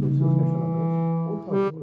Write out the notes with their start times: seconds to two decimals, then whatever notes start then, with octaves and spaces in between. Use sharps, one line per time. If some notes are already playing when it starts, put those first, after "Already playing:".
Already playing: C#3 G3 A#3 D#4
0.12 E3
1.47 G3